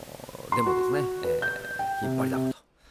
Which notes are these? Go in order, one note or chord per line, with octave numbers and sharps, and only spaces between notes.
C6
F#4
B4
G6
G5
C3
C3